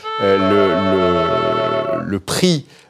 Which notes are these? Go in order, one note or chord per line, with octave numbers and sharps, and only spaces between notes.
A4
C#5 E5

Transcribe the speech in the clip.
le, le, prix